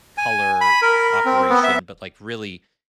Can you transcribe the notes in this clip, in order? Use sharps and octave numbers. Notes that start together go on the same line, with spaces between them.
G#5
B5
A#4
C4
B3
E5